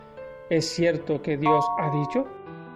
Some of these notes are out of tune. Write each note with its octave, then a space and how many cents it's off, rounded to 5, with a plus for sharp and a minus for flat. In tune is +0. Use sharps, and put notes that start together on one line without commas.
F5 +30 A#5 +0 C#6 +0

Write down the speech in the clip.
¿Es cierto que Dios ha dicho?